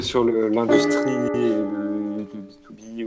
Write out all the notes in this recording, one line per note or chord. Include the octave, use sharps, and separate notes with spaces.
D4 G#4 B6